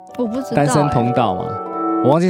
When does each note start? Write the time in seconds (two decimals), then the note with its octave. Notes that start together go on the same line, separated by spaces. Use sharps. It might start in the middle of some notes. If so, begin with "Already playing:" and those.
Already playing: F#3
0.09 G2 D5
0.25 E5
0.41 G3 G5
0.58 F#5
0.74 F#2 E5
0.99 C#5
1.07 F#2 D5
1.39 F#2 A4
1.56 G4
1.66 E4
1.73 D3 F#4
1.88 A4